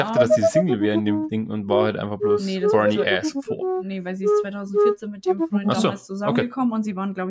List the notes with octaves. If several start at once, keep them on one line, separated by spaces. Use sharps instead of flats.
D#5
D#5
E5
D#5
F#4
D#4
E4
D#4
F#4
G#4
G#4
A4
C5
G#4
F#4
D#4
C#4
A4
F#4
G#4
G#4
F#4
E4
G#3
G#3
A3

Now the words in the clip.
dachte, dass die Single wäre in dem Ding und war halt einfach bloß Nee, horny zu- ass vor. Nee, weil sie ist 2014 mit ihrem Freund so, damals zusammengekommen und sie waren, glaube